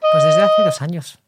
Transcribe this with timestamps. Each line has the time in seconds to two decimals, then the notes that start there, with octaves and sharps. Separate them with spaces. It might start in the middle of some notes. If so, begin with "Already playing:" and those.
0.04 D#5